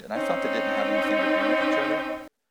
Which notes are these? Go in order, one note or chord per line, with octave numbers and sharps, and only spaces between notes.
C4 C#4 D#4